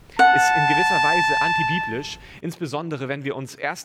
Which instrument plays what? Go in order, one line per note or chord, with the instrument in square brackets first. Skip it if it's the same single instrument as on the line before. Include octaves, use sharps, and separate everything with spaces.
[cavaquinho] F#5 [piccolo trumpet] A5